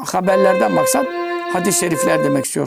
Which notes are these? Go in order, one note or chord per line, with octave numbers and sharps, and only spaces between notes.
C5
C5
F4
C5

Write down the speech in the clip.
Haberlerden maksat hadis-i şerifler demek istiyor.